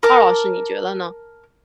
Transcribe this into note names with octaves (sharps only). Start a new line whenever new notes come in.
A#4 A5 D6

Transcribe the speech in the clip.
二老师，你觉得呢？